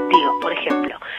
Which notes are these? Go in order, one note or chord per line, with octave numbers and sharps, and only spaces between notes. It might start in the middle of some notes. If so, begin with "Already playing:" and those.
Already playing: D4 F#4 B4
B5
D5
D4 F#4 C#5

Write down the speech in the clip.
Digo, por ejemplo,